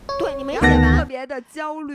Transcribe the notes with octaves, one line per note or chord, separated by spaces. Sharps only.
C#5
D2 D#3 B3 F#5 A5 A#6